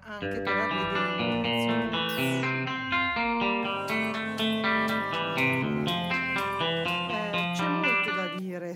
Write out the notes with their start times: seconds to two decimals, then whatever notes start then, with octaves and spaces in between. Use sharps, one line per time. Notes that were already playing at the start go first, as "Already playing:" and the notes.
0.22 G2
0.47 G3
0.71 E3
0.95 D4
1.19 A#2
1.44 A#2
1.69 A3
1.93 E3
2.18 C3
2.43 C4
2.67 C4
2.92 F4
3.16 A#3
3.41 G3
3.65 G3
3.90 A3
4.15 A3
4.39 A3
4.64 G3
4.89 G3
5.13 E3
5.37 C3
5.62 D2
5.87 F3
6.11 C4
6.36 G3
6.61 E3
6.86 F3
7.10 F3
7.34 F3
7.59 G3
7.84 D4
8.08 D4